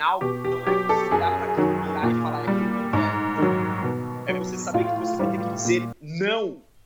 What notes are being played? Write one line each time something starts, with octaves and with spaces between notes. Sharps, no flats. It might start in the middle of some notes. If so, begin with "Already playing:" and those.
B2 G4
G4
F#3 G4
A4
F#2 G#4
D#3 F#3
A#2
G3
G#2
D#3 F#3
B2
F#3
A2 F4
E3 G3
A#2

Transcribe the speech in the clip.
algo, não é você olhar para aquilo, mirar e falar é aquilo que eu quero. Não. É você saber que você vai ter que dizer não